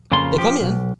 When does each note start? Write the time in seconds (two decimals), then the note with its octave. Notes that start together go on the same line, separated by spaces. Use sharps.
0.12 F2 C#3 A#3 F4 C6
0.38 F3 G4
0.60 B1 F2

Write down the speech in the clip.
they come in,